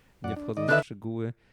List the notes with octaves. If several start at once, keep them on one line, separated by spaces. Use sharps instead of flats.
F#2 D5 F#5
D4
D#3 D5 D#5
D3 B4 E5 F#6